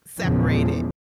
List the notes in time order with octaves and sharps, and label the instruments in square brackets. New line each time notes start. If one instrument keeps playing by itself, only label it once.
[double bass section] E2 A#2 C#3 F3 G#3